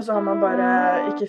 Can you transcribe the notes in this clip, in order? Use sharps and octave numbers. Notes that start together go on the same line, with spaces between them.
E4
B3
D4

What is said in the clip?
så har man bare ikke